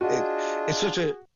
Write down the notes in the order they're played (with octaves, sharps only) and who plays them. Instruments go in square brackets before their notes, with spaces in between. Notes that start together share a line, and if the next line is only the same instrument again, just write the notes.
[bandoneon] D4 F4 [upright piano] F#4 [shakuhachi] G#4 [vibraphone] D#5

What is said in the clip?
It, it's such a